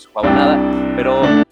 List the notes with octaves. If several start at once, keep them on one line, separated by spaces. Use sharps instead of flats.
C2 C3 G3 D4
D3 A3 D4